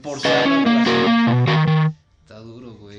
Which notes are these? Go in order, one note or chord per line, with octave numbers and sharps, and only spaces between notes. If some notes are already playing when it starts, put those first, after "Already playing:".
C#4 B4 D#5
C#4
A#3
A#3 F#4 A#4
A#3
B2
D#3 F#4 A#4
D#3